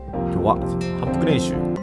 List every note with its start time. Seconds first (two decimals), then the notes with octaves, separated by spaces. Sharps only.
0.13 F2 C3 F3 A#3
0.60 F2 C3 F3
1.07 F2 D3 F3 C4
1.53 D3 F3